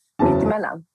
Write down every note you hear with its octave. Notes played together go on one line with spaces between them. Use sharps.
F#1 E2 C#3 F#3 A5